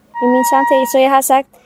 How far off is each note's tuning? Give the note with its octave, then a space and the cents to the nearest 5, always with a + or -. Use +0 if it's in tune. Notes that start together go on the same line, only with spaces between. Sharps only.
A#5 +25